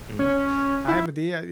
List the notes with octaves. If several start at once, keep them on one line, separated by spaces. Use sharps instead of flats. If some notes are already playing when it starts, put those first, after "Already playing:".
C#4
E4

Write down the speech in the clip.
Mm. Nej, men det,